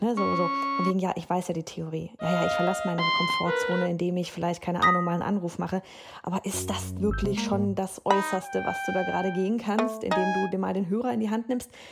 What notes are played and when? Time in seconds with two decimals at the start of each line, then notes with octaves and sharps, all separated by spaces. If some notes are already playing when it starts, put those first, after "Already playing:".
0.17 C#4 C#6
2.21 D#5 F5
2.99 C6
3.45 A#4 B4
4.82 D#6 A#6 B6
6.54 F#2
7.09 G#1 E6 G6
7.24 C3 G#3
7.37 A#3
7.53 G#2
8.10 D#4 B5
8.43 G5
9.79 A3
10.11 D#4 G#5